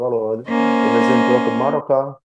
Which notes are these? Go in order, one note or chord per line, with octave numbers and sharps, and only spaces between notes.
A#3 C#4 C5 D#5